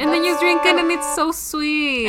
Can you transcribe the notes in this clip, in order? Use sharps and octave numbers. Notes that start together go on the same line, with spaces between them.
D4 C#5 D5 A5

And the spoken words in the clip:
And then you drink it and it's so sweet.